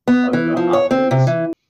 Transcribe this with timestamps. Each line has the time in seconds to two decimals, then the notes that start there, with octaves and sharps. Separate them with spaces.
0.08 B3
0.33 E3
0.57 F3
0.73 C#5
0.91 C4
1.11 C3
1.27 E3